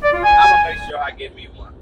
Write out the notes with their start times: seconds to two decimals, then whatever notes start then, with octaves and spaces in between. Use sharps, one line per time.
0.03 D5
0.13 F4
0.23 G#5